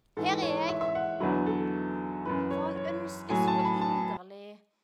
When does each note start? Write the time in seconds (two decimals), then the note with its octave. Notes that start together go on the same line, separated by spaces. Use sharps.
0.17 G#2 E3 A4
0.42 C#5
0.69 E5
0.81 E5
0.95 F#5
1.20 E2 D3 F#3 B4
1.46 A4
2.25 F#2 E3 B4
2.51 C#5
2.77 C#5
3.29 A2 F#3 G#5
3.47 A5
3.65 B5
3.81 A5